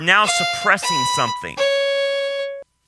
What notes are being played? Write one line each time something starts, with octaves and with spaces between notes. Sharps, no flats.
F5
B5
C#5